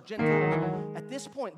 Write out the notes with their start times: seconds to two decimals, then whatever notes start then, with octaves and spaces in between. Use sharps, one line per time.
0.19 D#3 A#3
0.31 G#3
0.41 F#3
0.52 E3
0.62 F#3
0.73 G#3